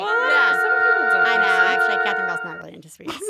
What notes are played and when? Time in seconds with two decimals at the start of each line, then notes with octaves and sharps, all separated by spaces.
0.07 F4 A4 A#4 F#5 A#5 F6